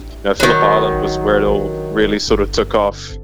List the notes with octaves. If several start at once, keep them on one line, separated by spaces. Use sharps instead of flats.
D#3 F#3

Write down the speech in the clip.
You know, Phillip Island was where it all really sort of took off.